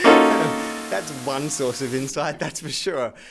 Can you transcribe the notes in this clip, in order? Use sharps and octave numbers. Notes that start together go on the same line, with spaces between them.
A#3 C#4 D#4 F4 F#4 A4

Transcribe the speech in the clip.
that's one source of insight, that's for sure.